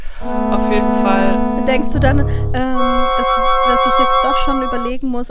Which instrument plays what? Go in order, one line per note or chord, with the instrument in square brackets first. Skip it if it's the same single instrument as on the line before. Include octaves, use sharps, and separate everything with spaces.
[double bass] A3 B3
C#2 G#2
[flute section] C5 F#5 C#6 E6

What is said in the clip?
Auf jeden Fall Denkst du dann, ähm, dass, dass ich jetzt doch schon überlegen muss,